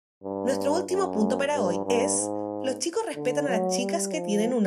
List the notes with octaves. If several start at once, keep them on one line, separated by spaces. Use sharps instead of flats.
G2
F#2
G2
G2
G#2
D3
F#3
G3
F3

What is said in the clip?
Nuestro último punto para hoy es, los chicos respetan a las chicas que tienen un